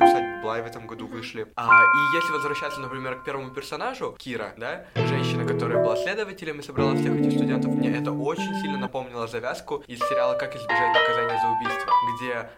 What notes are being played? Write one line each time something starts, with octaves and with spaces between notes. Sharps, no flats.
F4 G5
C6 F6 D7
B2 E3 A4
G#4
F#4 D5 E5
D3 A#3 F4
A#3 C4 D4
G3 A5 G6
D5
F4 G#4 A5 A#5
A#4 D#5 B5 E6
G5 A5
G4 C#5
B5 D6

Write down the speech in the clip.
усадьбы Блай» в этом году вышли. А, и если возвращаться, например, к первому персонажу, Кира, да, женщина, которая была следователем и собрала всех этих студентов, мне это очень сильно напомнило завязку из сериала «Как избежать наказания за убийство», где